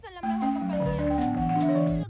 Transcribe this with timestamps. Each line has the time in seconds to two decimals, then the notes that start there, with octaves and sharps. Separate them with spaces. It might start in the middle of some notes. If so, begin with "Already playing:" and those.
0.23 A3 G5
0.42 C#4 G5
0.61 F#3
0.73 D5
0.80 D3
0.86 B4
0.98 D4 D5
1.10 G5
1.18 B3 F#5
1.36 E3 F#5
1.49 F#5
1.56 D4
1.62 E5
1.69 C#5
1.75 E3 D5